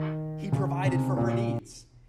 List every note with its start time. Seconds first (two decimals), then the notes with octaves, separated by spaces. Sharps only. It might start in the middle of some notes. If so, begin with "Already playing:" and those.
Already playing: D#3
0.52 C#3
0.85 C3
1.16 A#2